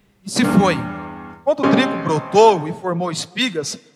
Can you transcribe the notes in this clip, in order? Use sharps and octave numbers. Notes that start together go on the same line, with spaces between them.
E2 G2
G#1 B2 C4 C#4 G4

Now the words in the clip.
e se foi. Quando o trigo brotou e formou espigas,